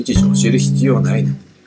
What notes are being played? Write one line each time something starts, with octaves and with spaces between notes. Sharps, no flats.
C#3 G3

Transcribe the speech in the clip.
いちいち教える必要はないの。